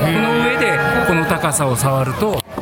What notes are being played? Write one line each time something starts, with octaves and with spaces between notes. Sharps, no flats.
G#4 A#4 D#5 G#5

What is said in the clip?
の上でこの高さを触ると。